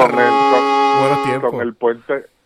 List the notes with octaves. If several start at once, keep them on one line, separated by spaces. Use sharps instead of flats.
C#4 G#4